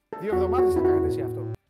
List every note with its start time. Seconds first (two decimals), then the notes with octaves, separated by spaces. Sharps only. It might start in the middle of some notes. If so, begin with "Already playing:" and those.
0.13 A4
0.31 E2 F#4
0.58 F#4
0.72 E2
0.76 F#2 E4
0.85 E2 F#4
0.94 F#2
1.01 E2
1.11 A2